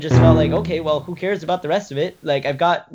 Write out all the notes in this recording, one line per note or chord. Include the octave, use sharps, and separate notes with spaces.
E2 B2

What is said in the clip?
just felt like okay, well, who cares about the rest of it? Like I've got